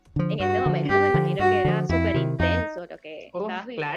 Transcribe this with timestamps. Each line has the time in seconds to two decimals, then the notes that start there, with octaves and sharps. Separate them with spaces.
0.16 D3 F3
0.40 G2 F#4
0.66 D3 F3
0.89 G2 G4
1.14 D3 F3
1.39 G2 F#4
1.65 D3 F3
1.89 F2 E4
2.14 C3 D#3
2.39 F2 D#4